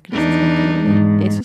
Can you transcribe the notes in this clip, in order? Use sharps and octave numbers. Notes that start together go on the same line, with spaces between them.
E2 D4 D#4
G#2